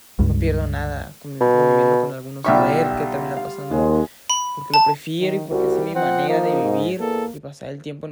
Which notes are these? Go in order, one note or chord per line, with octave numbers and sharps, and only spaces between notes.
C#2 G2
B2
B1 G3 F4 E5 C#6
F5
D#2 G#3
B5
A5
D#3
C2 G3 F#4
F3 C4 F#5
A#3 D#4
G#2
E2 A#3 A4